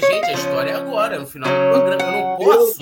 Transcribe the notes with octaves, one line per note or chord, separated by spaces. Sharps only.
C#5
D#5
F5
C#3 F3 C#4
C#3 F#3 C#4
F#5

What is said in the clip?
Gente, a história é agora, no final do programa. Eu não posso.